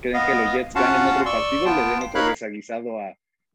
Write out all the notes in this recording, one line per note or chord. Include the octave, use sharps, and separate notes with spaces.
B3 D#5 F5
C#4 F4 F#4 F5 F#5 A5
D5 C6 C#6 E6
B3 F4 G5 A5
D#4 A#4 C#5 F5 B5 F#6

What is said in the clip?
¿Creen que los Jets ganen otro partido, le den otro desaguisado a,